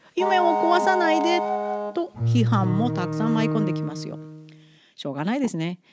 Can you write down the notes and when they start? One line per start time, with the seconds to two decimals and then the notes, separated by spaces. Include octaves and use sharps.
0.20 G#3 F#5 A#5
2.15 A#2
2.59 D#3